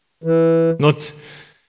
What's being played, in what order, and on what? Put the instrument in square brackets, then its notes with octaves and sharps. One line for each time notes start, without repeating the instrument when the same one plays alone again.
[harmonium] E3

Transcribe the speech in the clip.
Not,